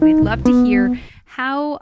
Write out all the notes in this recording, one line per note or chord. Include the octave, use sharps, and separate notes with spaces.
D#4
C2
B3